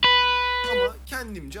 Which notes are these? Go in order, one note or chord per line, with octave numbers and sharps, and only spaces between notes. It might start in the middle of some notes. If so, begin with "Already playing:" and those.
B4